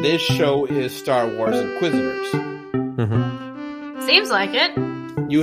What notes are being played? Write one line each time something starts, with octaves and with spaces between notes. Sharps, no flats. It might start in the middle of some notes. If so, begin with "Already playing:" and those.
Already playing: E3 B4
C3
D3 G4
F#4
A3
B3 G4
C4
D3
C3
B2 C4
D4
C4
D4
C3 E4
D3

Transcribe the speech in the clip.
this show is star wars inquisitors Mm-hmm. Seems like it. You